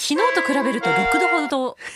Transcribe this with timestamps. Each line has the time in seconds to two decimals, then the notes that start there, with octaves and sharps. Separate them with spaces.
0.16 E4 C5 C#5
0.82 F#4 A#4 F5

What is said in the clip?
と比べると6度ほど